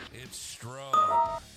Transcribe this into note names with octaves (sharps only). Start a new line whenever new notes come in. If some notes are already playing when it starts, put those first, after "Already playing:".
D#5 D#6
E5 A#5